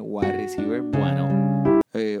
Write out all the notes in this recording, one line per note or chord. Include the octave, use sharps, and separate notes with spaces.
F#4
D4
C#3
G3
D4 E4 G4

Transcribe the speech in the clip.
wide receiver bueno eh,